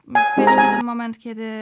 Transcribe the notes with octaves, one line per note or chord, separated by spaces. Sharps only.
G#5
G#3 C4 D#4 G4
A#5
G#5